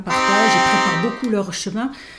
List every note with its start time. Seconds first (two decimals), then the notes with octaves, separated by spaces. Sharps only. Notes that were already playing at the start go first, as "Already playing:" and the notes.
0.10 C4 D#4 G4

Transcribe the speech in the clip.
partagent et préparent beaucoup leur chemin.